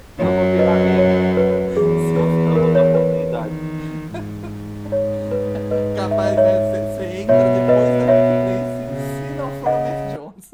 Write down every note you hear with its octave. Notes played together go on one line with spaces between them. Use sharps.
F#2 F#3 C#5
B4 D#5
C#5
B4
E2 E3 G#4
B4
A#4
C#5
B4
D#3
G#2
C#5
B4
B4 D#5
E5
D#5
C#5 E5
B2 C#5 E5
B4 D#5
C#5 E5
C#3
C#3 D#5 F#5